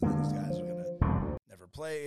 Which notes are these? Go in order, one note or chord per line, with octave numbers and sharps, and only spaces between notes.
D3 F3 G#3 A#3
F3
E1 C2 F#2 D3
D2